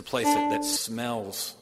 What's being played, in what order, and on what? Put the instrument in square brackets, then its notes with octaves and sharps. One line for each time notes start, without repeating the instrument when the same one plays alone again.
[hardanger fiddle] D4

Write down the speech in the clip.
a place that, that smells